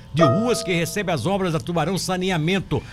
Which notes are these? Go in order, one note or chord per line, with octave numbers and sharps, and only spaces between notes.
A#4 E5 D#6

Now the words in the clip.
de ruas que recebe as obras da Tubarão Saneamento?